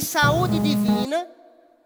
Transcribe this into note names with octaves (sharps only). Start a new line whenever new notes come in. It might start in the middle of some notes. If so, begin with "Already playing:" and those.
D2 B2 F#3
G#3
G#3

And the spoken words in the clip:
saúde divina